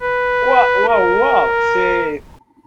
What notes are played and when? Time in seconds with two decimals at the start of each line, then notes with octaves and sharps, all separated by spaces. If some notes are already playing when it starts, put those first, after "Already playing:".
Already playing: B4
0.89 A#4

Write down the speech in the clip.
وا وا وا سي